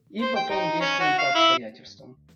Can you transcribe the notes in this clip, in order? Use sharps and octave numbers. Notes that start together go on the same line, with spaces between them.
C5
G5
D#4
C#4
F#4
F5
E4